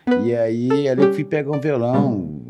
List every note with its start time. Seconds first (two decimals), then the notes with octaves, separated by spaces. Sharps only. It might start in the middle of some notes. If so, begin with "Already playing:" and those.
0.07 B3 B4
0.70 A4
0.98 G3 C#4 G4
1.53 D5
1.93 B2 G3 G#3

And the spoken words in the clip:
E aí, ali que eu fui pegar um violão.